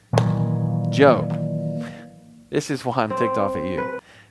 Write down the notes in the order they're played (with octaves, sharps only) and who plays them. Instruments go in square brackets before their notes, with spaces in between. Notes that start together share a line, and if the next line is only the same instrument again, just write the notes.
[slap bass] A#2 D#3 E3 F#3
[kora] C4
B4